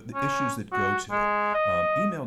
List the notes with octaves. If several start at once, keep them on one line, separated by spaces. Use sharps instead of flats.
C#4
F#4
G#3
D#5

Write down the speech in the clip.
the issues that go to it, um, email